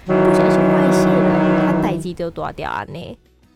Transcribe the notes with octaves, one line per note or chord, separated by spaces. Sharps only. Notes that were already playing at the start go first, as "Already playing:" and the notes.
D#3 E3 F#3